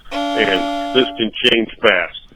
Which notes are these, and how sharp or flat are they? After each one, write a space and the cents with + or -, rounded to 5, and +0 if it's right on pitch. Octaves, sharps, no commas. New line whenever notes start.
D4 -35 F5 -25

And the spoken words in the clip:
and this can change fast.